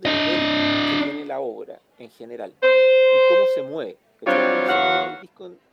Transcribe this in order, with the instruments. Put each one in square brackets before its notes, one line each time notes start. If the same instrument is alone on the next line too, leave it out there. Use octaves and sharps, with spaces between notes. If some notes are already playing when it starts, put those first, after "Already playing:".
[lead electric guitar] D4 D#5
[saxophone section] C5
F#3 G3 C4 D4 F4 C#5
E2 F#3 F#4 F5 F#5